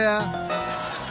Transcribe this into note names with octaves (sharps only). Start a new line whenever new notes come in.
F3 A#3 F4 F#5
F5
B4 D#5 F#5 A5 A#5 E6